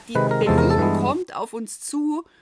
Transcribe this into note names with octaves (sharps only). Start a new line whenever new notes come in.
C3 D#3 G#3 B4
A#4
E2 C3 F3 G#3 A4
A#4
A4
G2 E3 G#3 B3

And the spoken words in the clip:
Die Berlin kommt auf uns zu